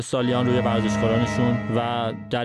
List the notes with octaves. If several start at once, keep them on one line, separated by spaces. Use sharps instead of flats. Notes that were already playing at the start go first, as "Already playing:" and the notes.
D2 G#2 G#3 A#4 E5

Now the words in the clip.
سالیان روی ورزشکارانشون و در